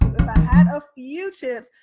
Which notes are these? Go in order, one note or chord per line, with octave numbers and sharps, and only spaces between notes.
C3
C#3
D#3
F3